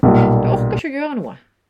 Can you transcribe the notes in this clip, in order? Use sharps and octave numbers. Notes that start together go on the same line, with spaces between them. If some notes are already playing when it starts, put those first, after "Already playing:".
B1 A#2 G3